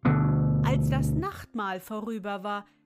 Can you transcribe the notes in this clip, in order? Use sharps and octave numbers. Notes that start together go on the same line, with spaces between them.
D2 B2 D3